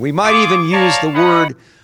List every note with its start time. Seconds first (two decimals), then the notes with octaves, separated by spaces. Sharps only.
0.24 F4 G#4 D6
0.73 C#5 D5 F5 A5 A#5
1.15 C#4 D#4 D#5 F#5 B5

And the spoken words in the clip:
We might even use the word